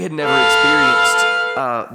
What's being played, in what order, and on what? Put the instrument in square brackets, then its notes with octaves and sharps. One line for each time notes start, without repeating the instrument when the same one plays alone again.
[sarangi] A4 [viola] B4 F5